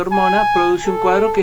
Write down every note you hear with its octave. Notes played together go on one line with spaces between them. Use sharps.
G#5
A4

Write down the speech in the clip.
hormona produce un cuadro que